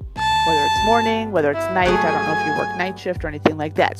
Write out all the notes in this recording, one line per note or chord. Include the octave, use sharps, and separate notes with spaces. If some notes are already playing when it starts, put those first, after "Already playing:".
A5
E4
F#3 A3 G#4 G#5